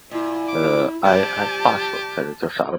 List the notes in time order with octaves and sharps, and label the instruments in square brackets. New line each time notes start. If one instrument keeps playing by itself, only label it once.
[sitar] A#2 [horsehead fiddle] E4
[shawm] D6
[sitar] C3 G3 [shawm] G4 [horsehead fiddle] A5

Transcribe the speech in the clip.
呃 i i bus 还是叫啥了？